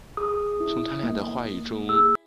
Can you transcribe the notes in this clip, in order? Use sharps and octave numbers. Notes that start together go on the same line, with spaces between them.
G#4 D#6
E4
A#3
A#3
G#4 E6